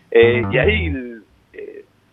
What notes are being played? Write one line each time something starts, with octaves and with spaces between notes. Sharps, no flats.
A2
A2
G2
D3
E2